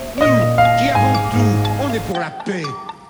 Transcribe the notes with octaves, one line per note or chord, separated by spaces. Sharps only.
A#2 D#5
F5
G#2 G#5
G#2